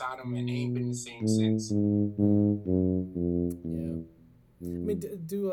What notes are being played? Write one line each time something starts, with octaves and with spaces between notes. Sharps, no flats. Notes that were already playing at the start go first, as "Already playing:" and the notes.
B2
A2
G#2
G#2
F#2
F2
E2
F2